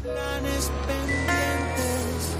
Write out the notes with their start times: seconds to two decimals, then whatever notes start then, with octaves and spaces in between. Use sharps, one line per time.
0.05 B4 D#5 D#6
0.41 C6 D#6
1.08 A#4 C5 D#5 B6
1.28 F4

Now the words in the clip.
planes pendientes.